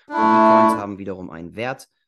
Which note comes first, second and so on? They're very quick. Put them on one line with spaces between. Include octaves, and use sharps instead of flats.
D4 E4 A3